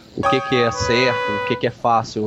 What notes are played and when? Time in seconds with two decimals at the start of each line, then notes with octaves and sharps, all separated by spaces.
0.23 C#5 G5 D#6
0.75 B4